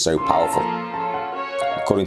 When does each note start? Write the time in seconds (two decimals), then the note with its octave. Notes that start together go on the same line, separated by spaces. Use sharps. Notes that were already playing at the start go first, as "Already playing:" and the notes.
0.17 C#4 F4 A4 C6
0.30 A#5
0.42 A5
0.53 F3 A#3 F4 A4 A#5
0.94 C#4 F4 A4 A5
1.14 F#5
1.32 C#4 F#4 A#4 C#5
1.61 F5
1.72 D#5